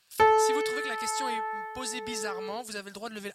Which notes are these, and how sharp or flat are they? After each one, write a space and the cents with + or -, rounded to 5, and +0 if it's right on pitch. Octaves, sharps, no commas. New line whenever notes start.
A4 -15